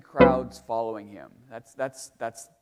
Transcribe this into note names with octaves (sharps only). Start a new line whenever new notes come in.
C#2 F#3 B3 D4 B4 C5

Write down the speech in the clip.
crowds following him. That's, that's, that's,